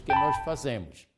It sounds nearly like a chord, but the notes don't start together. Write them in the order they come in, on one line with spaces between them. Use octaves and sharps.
G5 A5 B5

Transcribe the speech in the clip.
que nós fazemos.